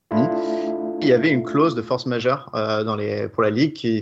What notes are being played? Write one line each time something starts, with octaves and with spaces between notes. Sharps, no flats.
A3 D4 E4 F4